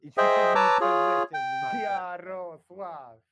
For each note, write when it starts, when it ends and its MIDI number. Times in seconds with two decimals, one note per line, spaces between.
0.18 0.54 68
0.18 0.54 72
0.18 0.54 75
0.18 0.54 76
0.18 0.54 79
0.55 0.78 71
0.55 0.78 73
0.55 0.78 81
0.55 0.78 82
0.55 0.78 86
0.55 0.78 88
0.80 1.23 65
0.80 1.23 68
0.80 1.23 73
1.34 1.97 79